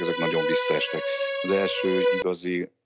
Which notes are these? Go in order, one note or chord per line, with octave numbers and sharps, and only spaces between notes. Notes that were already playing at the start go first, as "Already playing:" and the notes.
Already playing: B4
B4
C#5
B4